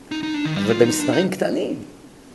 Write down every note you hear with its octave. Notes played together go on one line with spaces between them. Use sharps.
D#4
D#4
D4
D#3
G3
F4
D#4
D4
D#4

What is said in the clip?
אבל במספרים קטנים.